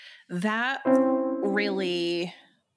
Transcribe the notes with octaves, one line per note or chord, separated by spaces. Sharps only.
C4 C#4 E4 C5